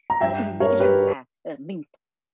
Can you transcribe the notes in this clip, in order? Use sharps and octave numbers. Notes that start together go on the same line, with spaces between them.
A#5
G2 E5 G5
G2 A#4 C#5
G4 B4